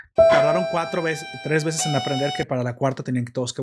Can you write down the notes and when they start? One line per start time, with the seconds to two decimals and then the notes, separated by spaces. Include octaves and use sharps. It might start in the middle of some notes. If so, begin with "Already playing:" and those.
0.18 E5 G5
1.78 F#5